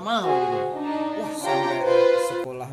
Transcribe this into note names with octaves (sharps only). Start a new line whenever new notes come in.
F#4 G#4 C5
D4 D#4
D4 F4 G4 C#5 G5 A#5
F4 B4 C5